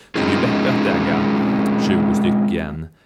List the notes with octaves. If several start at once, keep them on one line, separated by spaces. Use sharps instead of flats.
G#3 C4 C#4 D#4 F4 G#4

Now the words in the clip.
Så det är ju bättre att äga 20 stycken